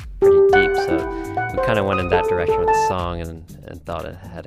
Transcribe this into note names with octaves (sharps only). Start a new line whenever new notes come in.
G4
F#5
G5
E4
F#5
C5
D#6
A4
A4
A5